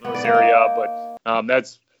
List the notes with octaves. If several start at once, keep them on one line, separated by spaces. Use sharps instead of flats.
B3
D5
A#3
D#4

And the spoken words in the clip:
Louis area, but um, that's